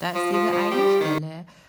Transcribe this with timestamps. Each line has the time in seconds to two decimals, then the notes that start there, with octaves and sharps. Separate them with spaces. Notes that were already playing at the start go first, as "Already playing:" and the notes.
0.15 F3
0.33 F3
0.52 F3
0.71 G3
1.00 D#3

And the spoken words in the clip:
Da ist diese eine Stelle,